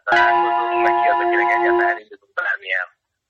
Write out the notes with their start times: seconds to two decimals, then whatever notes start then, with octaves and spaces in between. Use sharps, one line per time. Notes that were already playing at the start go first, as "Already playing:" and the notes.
0.12 F4 G#5 B5